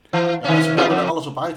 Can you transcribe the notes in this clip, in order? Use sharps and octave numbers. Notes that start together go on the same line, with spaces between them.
E3
D#3 C#4
C3 F4 G#4
F2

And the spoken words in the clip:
ja, en ze beelden er alles op uit.